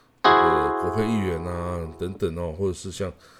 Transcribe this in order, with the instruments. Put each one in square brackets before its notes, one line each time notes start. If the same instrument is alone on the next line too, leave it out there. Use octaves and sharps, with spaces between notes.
[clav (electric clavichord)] E4 F#4 G#4 C5